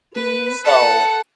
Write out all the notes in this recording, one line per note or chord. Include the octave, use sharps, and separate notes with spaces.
B4
A4 F#5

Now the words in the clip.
Mm-hmm. So